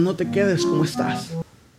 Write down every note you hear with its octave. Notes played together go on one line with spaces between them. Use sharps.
G#2 D#3 G3 A#3
F#3 A3 C#4 F4
C3 F3 G#3 B3
E3